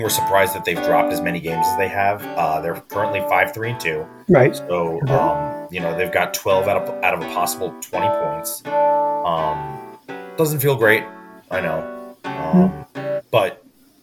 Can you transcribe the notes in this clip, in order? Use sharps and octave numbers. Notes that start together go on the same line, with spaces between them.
C#3 E3 A3
B3 D4 G4 C#5
B3 F#4 A4
D3 F#3 C#4 G4
C#3 E3 G3 D4 A4
B2 A3 E4 G4 B4
C#3 G3 C#4
E3 A3 D4 G4
G3 C#4 F#4
C#3 G3 B3
B3 E4 G4 C#5
A3 E4 A4 D5
E3 A3 D4 A4 D5
B2 F#3 A3 E4 G4
F#3 C#4 G4 B4
F#3 A3 C#4 E4
G3 B3 F#4 C#5 E5
C#3 F#3 A3 C#4 G4
C#3 E3 G3